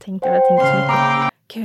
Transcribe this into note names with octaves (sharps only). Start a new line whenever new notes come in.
C5 F#5 G5
C#3 F5 C6
A#3 G5 A#5 B5 D6 E6